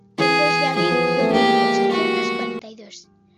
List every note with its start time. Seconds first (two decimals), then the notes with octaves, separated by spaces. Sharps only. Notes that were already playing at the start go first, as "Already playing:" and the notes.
0.18 E3 G#4
0.75 F3 G#4
0.90 B3
1.19 A3
1.33 A#3 G4
1.47 G#3
1.76 G3
1.91 F#4